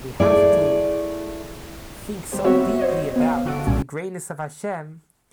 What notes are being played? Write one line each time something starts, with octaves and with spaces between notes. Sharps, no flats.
A3 E4 G#4 D5
D#3 G3 G4 C5
B3 C4 F#4 C#5 E5
C5 C#5 D#5
B3 F5
D3 F#4 A4 D7
B1 A#2 G3 C#4 G#5